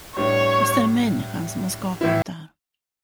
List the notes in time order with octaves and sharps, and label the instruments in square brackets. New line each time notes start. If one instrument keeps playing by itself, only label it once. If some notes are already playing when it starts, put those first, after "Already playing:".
[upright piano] A2 G3 B3 D4 [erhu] C#5
[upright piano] A2 E3 B3 E4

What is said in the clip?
Visst är det människan som har skapat det här.